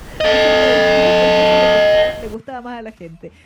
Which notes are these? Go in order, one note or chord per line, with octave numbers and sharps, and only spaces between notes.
A4 D#5